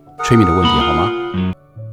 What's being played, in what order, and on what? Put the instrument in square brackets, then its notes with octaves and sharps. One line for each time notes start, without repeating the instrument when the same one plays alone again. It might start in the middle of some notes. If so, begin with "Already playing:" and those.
[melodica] G#4 A#4 F#5
[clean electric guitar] C2 A#3 B5
F4
F#2 F#3